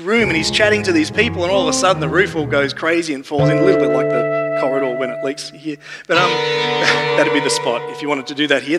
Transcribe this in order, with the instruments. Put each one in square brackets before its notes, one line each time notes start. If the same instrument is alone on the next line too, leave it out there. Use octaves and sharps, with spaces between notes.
[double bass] F1 C#2
G#2
F#2 E3
D2 C4
E2 D#3
C#2 B2
[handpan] D3 C5 [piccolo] E5
[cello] D3 A#4 [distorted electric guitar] B4 F#5